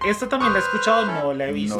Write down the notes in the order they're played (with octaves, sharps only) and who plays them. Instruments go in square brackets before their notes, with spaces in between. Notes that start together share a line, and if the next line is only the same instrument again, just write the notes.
[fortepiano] C6
[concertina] B4 C5 F6 [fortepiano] C#6 D#6
[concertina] C#4 E4 A4